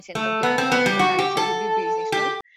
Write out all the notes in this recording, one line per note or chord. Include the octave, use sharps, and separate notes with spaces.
A3
B3
C4
B3
G3
F#4
G4
A4
G4